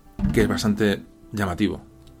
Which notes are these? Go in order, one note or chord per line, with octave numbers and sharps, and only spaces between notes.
G3
D3
A#3
D#4
B3